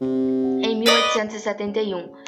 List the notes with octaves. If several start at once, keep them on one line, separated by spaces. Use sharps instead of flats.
C3
B4 D5 D#5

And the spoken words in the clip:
Em 1871,